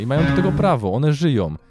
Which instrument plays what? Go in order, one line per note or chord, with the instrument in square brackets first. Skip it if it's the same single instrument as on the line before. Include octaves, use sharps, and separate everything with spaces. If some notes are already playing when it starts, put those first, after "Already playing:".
[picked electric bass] D#2 [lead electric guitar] C#3
[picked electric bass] D3 G3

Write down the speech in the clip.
i mają do tego prawo, one żyją.